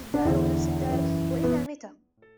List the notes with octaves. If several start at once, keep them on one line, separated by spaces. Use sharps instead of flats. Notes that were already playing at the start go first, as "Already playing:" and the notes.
D4
E2 D3 E4
F#2 E3
B3